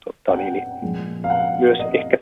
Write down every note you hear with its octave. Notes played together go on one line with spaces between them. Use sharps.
F#5
G5
A#2 F3 G#3
F5
F#5
D#5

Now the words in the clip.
tota, niin, niin, myös ehkä